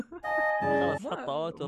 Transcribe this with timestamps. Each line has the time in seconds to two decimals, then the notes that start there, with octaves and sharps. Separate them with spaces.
0.24 D#5 F5 G#5 A5
0.61 G2 C#3 E4 D5 A5